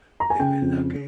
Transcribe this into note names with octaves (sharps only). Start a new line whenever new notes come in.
A#5
G#5
C#3 G5
F2